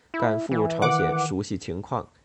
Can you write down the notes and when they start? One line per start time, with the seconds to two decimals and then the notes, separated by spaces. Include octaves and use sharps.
0.14 E4
0.51 E3
0.82 D#3 F#5 D6